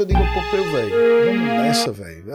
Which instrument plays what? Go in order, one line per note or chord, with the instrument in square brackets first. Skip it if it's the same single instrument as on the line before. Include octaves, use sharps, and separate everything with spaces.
[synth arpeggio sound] B1 G5 [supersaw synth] G#4 A5
[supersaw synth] A#3 G#4 [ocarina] A#4
[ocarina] F5